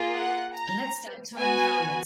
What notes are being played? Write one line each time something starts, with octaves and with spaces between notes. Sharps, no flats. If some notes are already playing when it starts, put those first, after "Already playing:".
Already playing: A#3 F4 G#4
F#5
A#5
B3 F#4 G#5